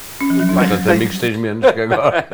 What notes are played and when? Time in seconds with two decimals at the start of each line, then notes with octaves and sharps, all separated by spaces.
0.21 C#4
0.30 F3
0.40 F#3
0.49 D4
0.59 G3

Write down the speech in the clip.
E, pá, portanto, tenho, amigos tens menos que agora.